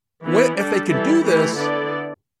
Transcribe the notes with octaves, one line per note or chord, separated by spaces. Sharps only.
E3 B3 E4
G3 D4 A4
E3 G3 E4 A4
E3 A3 E4 G4
D3 B3 E4 A4 D5